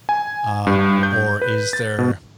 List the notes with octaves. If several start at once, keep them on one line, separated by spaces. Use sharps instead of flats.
G#5
G2
G6
B4
A6
B2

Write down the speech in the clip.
um, or is there